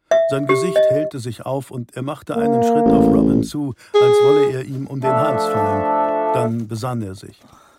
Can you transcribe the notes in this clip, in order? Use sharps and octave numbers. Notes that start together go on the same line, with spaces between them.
E5
G4
D#5
A#3
A1
G#4
F3 A3 D4 A4 E5